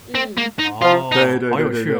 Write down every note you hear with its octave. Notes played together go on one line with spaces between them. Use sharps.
C4
A#3
D#4
F3 F4
D#4